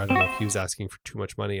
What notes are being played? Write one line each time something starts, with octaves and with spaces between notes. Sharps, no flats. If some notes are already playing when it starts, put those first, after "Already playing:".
C4
F#4
E5
C5